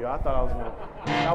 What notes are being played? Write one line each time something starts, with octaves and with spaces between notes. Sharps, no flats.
D2 A#2 D3 E3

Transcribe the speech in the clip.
y'all. I thought I was gonna, that